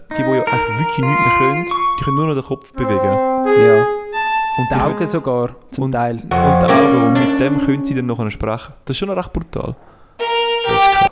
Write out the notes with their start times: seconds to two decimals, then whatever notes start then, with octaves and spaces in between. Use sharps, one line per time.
0.11 D#4
0.47 A#4
0.67 A#4
1.03 F4
1.71 C#6
2.77 C4
3.46 G#4
4.13 A5
4.70 G#3
6.31 F2 F#5 C#6
6.68 G3 A#3 C#4 C#6
7.15 D4
10.19 A#4
10.66 G4